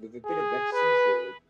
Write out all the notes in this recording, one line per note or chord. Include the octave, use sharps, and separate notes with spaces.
G#4
B4